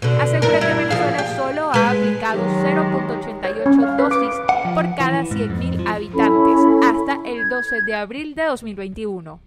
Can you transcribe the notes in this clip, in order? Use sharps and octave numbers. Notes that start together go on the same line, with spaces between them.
B2 D3
G2 D4 A#4
G3 E4
F3 G#4 F5
G4
G#3 B4
D#3 F#3 G#3 G4
C#5
C#4
F5
B4
D6
F#5
F3
E3
G#2
F2
F3
C#4 E4 A4 B5
G#6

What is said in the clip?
asegura que Venezuela solo ha aplicado 0.88 dosis por cada 100.000 habitantes hasta el 12 de abril de 2021.